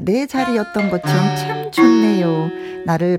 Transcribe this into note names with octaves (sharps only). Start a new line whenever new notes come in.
F4
D#5
D3 F#3 G4
F#3 E4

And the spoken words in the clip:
내 자리였던 것처럼 참 좋네요. 나를